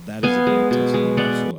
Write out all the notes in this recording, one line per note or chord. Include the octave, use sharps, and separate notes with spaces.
B3 F5 G#5
G#3
B2
G#3
B3 D5 F#5